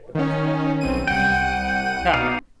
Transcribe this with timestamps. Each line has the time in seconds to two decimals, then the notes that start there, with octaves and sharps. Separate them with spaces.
0.15 D#3 C#4
0.81 B1 C4 D#7
1.07 C2 F#5 G5 D#7
2.13 B2 D#4 D5 F5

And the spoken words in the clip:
per dag gewijd. Ja,